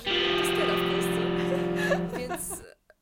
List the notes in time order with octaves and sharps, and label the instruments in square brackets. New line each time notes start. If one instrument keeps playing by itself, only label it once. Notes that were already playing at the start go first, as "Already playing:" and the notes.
[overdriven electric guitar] F3 G3